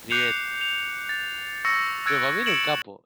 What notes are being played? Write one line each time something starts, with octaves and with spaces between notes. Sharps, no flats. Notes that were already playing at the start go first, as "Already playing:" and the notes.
D6 F#6 G6 C7 C#7 F7
F7
A6
C#6 E6 A#6 C#7
E6 F#6 G#6 A6 C#7 D7
E6 C#7 D7 E7 F#7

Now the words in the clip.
Trivet. Pero para mí era un capo,